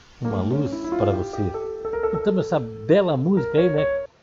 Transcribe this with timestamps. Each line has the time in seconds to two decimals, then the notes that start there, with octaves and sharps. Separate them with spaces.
0.25 A#3
0.31 A3
0.52 C#4
0.72 E4
0.84 E4
0.92 F4
1.13 G4
1.33 G4
1.54 A4
1.85 A4
1.93 A#4
2.03 A4
2.14 A4
3.37 A#4
3.58 C#5
3.78 C#5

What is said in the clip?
uma luz para você. Escutamos essa bela música aí, né?